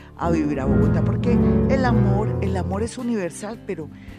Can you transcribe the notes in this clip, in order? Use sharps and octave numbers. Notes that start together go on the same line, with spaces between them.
D#2 D#3
A#1 E2 G2 A#2 G#3
C#2 G2 F#3 A3
C2 B2
F2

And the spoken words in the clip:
a vivir a Bogotá, porque el amor, el amor es universal, pero